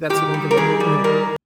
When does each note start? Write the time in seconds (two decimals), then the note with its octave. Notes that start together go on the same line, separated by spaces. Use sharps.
0.09 D#3 G4
0.34 G3
0.51 A#4
0.57 D#3 G#4
0.80 G3
1.04 D#3 A#4